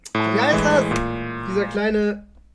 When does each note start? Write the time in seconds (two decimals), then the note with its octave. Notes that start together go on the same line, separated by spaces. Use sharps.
0.15 A2
0.53 E3 G#3
0.91 A#2